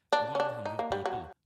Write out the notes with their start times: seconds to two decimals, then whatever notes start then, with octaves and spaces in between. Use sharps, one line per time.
0.13 D4
0.35 C#4
0.40 D4
0.65 D#4
0.79 A#3
0.92 G3
1.06 F#3